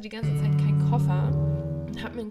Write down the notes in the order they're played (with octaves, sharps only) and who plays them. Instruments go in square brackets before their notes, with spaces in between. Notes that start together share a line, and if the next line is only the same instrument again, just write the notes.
[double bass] F#2 [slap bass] D3
[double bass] E2